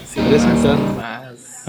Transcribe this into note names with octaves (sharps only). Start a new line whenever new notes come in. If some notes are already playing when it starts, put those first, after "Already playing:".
D#2 G3 D#4